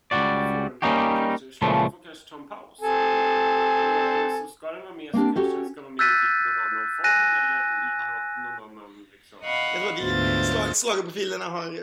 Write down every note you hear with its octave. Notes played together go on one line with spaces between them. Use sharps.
C#2 F#2 G3 F#4 D5
G3 A#3 C#4 D#4 F#4 G4
C#2 A#2 C#3 E3 F3 A3
C4 A4 G#5
A#3 C4 D4 G4
C#4 F#4 G4 A4
E6 F#6 G6 A6 B6 D#7
G#5 F#6 A#6 D#7
D#5 F5 F#5 B5 C#6
D2 G#2 B3 F4 C5 A6